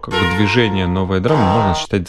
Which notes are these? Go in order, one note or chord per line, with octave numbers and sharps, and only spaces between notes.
F4 A4 A#4
A2 D#3 E3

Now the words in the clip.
как бы движение «Новая драма» можно считать